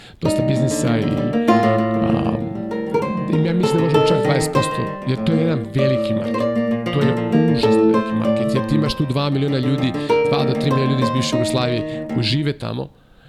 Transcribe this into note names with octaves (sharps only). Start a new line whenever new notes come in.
G3 D#4
D#2
D#2
D3
D#2
D3
G3
A#3
A2 F4
A2
A2
A#3
A#3
A2
A2
G3
D2 A#4
D#3
A#4
D2 C5
D#3
D2 A#4
D2
C3 A4
C3
D#3 A4
G3
D#3
F2
D#3 C5
D#3
G3
F2
A2
A#3
G3
G3
A2 D5
A2
A2
A#3
C5
A#2 D5
A#3
A#2
F3
A#2 A4
F3
A#3
A#2
A2 A4
A3
A3 C5
A2
A2 D5
A3
A2 C5
A2
F2 C5
F2
G3
F2
D3
D3
F2
D3
D3 A#4
D3
D#2
D#2
D3 C5
D#2
D#2 C5
D#2
D#2 D#4
D#2
D#3
D#3
D#2
D#2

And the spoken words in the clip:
dosta biznisa i um, ja mislim da možemo čak 20%, jer to je jedan veliki market. To je užasno veliki market, jer ti imaš tu 2 miliona ljudi, 2 do 3 miliona ljudi iz bivše Jugoslavije koji žive tamo,